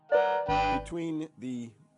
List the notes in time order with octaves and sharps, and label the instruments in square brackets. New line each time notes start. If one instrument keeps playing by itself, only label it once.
[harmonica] A#4 F#5 [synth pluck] B4 D5
[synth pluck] G#1 [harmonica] D4 B4 G5